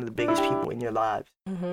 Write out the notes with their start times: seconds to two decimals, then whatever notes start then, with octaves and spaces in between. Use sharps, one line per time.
0.19 D4
0.28 E4
0.38 G4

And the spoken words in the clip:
of the biggest people in your lives Mm-hmm.